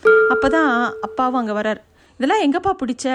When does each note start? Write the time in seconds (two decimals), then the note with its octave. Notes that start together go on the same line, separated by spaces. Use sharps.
0.05 A4 F6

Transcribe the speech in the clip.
அப்போ தான் அப்பாவும் அங்கே வரார் இதெல்லாம் எங்கப்பா பிடிச்ச?